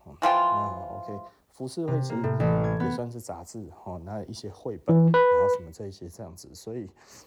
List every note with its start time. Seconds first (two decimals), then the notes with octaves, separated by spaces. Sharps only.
0.22 E3 F3 F4 G5
1.88 C3
2.10 A#3
2.24 A2
2.40 A1
2.64 G#6
2.80 B3
4.89 E3
5.14 B4